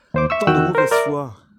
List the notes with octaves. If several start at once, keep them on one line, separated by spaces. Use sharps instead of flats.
D#2 C5 D6
E5 C#6 E6
E2 D#3 F#4 G5 E6 F#6
A#4 C5
A#4 D5 E5